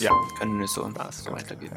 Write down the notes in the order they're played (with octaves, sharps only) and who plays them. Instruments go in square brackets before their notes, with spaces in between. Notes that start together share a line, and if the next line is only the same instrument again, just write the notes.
[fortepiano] C6